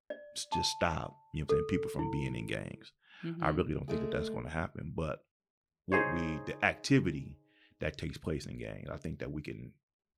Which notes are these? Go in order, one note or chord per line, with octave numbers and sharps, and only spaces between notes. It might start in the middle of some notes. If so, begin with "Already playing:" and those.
D5
A5
A4
E4
G#3 A3 G#4
D#4 G#4 C5 C#5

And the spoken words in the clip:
just stop. You know, what I'm saying people from being in gangs. Mhm. I really don't think that that's going to happen. But what we, the activity that takes place in gangs, I think that we can